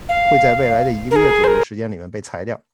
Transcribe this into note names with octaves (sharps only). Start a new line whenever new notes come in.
F5
A#4
G#4
C5
A#4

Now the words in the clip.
会在未来的一个月左右的时间里面被裁掉，